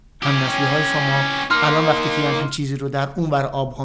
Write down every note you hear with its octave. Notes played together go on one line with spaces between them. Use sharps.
C#4 G4
A#3 D#4 C6 F6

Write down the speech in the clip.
هم نسلی های شما الان وقتی که همچین چیزی رو در اون بر آب ها